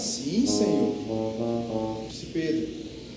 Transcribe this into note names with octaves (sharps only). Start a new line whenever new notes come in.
G#2
A2
A#2
A2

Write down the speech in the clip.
Sim, Senhor. Disse Pedro: